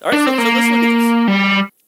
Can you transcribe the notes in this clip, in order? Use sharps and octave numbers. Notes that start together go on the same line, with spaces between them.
D4
C4
A#3
G3